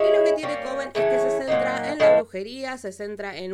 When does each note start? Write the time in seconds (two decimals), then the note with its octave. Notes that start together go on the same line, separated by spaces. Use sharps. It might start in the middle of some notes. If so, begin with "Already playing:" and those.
Already playing: G#3 C#4 E4 G#4
0.43 G3 A#3 C#4
0.95 C#3 E3 A3 C#4
1.47 A#2 F#3 A#3 D#4
2.00 A2 F3 G#3